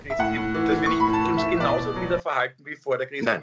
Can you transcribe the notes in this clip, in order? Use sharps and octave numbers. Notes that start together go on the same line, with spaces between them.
E5
A2 F#5
A2
E3
E3
A2 C#6
B5
A2
A5
E3
E5
E3
E5
B2 D5
B2
F#3